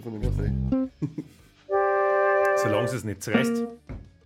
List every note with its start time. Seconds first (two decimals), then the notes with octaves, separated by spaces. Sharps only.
0.23 G1
0.48 C2
0.72 C4
1.69 G4 C5 D5
3.34 A#3